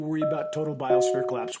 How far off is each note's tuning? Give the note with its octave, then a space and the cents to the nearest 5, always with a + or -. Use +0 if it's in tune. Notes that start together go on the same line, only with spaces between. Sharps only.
D#5 -25 E6 +10
F#4 +0 D#5 +0 F#5 -25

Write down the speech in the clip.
worry about total biosphere collapse.